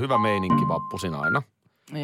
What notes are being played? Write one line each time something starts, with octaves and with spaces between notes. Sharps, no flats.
G#5 C6
D3 G3 A#3 C6
F6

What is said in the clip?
hyvä meininki vappusin aina.